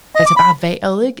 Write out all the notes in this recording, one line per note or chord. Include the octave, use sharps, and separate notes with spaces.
D#5
D6
B5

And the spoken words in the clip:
Altså bare vejret, ikke?